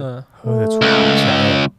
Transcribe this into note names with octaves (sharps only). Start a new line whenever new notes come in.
A3
C#2